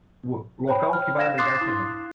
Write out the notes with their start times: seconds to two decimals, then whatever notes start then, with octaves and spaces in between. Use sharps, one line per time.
0.68 C5 C#5 G5 B5
0.93 F6
1.17 D4 F5 G#6 A#6 E7
1.38 C6 D6 D#6 F#6 A6 C7
1.61 E4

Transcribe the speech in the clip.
o, local que vai abrigar esse evento?